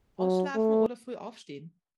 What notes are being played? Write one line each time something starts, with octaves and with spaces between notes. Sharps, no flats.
F#3
A3